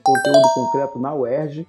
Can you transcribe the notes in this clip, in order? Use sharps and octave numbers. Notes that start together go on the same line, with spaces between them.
G5
G6
D5
E5
A#5